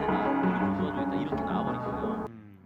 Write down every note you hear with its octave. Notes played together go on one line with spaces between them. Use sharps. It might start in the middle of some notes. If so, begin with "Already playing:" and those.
Already playing: C#2
B1
C#4
F#3
G2
F#3
C#4
D3
D2
F#3
B2
C#2
A3